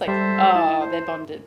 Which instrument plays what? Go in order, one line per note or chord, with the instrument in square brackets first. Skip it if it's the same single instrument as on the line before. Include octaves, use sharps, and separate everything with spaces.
[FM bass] G3 [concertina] A4 C5 E5
[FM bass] E4 [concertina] A5
[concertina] C5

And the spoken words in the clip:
Like, oh, they're bonded.